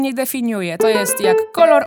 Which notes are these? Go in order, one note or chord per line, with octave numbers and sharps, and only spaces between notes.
A4
B4
C5
A4
E5